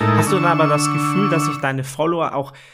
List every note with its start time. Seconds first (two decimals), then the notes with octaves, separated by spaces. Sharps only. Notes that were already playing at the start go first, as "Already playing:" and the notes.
0.01 A2 G#3 D#4 E4 A4 A#4
0.27 D3 C#6 E6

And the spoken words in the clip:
Hast du dann aber das Gefühl, dass sich deine Follower auch